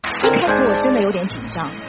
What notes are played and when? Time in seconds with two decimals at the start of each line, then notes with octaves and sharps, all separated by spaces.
0.24 A2 D3 D#3 C4 A#4 G#5
0.47 G#2 C5 D5 G#5 A5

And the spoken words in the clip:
一开始我真的有点紧张，